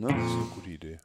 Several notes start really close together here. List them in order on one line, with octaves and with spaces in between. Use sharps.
C#3 F2 A#2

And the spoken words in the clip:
Ne? Ja, ist eine gute Idee.